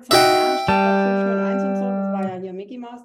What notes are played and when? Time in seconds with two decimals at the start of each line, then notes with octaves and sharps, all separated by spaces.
0.11 D#4 F#4 E5 G5
0.68 G3 A5